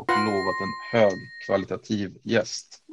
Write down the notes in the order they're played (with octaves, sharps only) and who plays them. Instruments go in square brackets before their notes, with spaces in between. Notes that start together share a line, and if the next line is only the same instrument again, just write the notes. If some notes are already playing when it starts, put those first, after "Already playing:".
[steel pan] F4 B4 F#5 [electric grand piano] C6 [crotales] A#6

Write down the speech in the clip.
och lovat en högkvalitativ gäst.